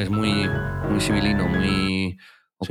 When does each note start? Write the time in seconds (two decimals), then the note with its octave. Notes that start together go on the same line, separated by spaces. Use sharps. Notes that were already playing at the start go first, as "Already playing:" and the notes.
Already playing: G#1
0.13 E6
0.23 F#2 C#3 E3 G#3
0.32 F#6
0.43 G#6
0.52 F#1 F#6
0.82 F#2 D#3 F#3
1.10 C#2 G#6
1.25 A6
1.39 C#3 E3 G#3 B6
1.54 G#6
1.69 E6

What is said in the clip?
Es muy, muy civilino, muy Sí.